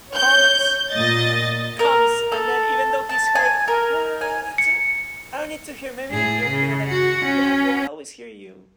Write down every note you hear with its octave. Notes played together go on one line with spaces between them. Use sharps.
C#5 G6
A#2 D#5 A6
A#4
A4
A5
G#5
A#4
G#5
C#7
A2 G#4
C#3
F#4 F#5
C#4